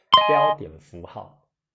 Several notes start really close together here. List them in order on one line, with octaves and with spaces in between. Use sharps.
C6 D#5 G#5